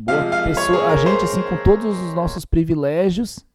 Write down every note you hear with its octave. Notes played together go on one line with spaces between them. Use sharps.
C3 F3 G#3 F5
F5
C#5
G#4
A#4
C5